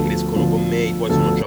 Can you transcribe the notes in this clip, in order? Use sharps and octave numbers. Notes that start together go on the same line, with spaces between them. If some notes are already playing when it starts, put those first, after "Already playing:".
Already playing: D2 D3 F3 B3 A4
D2 D3 F3 B3
D2 D3 F3 B3 A4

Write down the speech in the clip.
crescono con me, i tuoi sono già